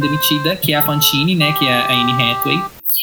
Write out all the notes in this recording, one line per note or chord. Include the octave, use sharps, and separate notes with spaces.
C5
A4
G4